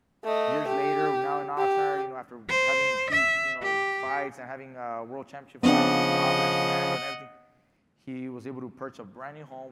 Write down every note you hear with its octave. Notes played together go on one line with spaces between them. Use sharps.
A3 D#5
G4
G4
C5
E5
G4
C#3 F3 B3 C4 D4 D#5 F#5